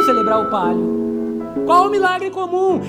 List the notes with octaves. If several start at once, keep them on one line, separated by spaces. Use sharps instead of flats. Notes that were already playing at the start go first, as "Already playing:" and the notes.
Already playing: C#4 E4 G#4 E6
A#3 E4 G#4
C#4 G#4